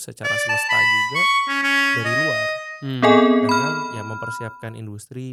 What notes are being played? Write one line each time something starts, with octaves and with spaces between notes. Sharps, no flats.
D5
A5
B5
C#6
C#4
C#4
D#5
B3 C4 G#4 A4 D#5 G#5
B5 F6